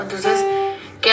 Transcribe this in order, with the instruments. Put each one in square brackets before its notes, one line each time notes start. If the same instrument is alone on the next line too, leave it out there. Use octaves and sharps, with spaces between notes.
[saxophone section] G4